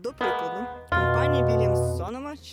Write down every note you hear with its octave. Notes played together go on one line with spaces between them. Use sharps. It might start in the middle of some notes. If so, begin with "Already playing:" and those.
G#3 A#3 B3
F2 B2 F4